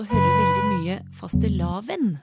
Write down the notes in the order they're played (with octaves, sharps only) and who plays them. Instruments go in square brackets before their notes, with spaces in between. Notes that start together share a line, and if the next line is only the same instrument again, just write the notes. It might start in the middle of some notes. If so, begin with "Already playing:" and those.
[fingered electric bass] F#2 C#3 F#3 [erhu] B4
[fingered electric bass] E2 C#3 F#3 B3